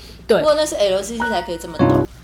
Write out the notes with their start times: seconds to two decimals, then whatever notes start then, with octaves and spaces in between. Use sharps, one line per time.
1.20 A#5 F#6
1.79 C2 G2 D#4 F4 C#5